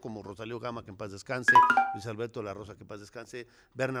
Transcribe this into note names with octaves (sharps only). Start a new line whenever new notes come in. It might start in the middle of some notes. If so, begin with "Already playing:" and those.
G#6
B5
D#6
F6
G5